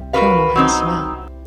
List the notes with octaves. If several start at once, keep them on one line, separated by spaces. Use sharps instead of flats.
F#4 A#4 B4 F5
F#3 C4 D#4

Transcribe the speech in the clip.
今日のお話は